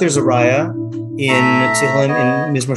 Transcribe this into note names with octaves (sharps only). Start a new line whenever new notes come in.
A#2 D4 E4
A3 E5 A#5
B3 C#5 D#5